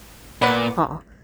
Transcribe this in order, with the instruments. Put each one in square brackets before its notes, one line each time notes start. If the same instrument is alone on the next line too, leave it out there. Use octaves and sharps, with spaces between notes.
[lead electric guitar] A#2 [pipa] B3 D5 F#5